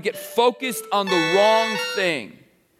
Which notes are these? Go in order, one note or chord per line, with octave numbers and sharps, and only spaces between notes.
D5
A4
B4 A5 C#6 B6
A#5 F6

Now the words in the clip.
get focused on the wrong thing.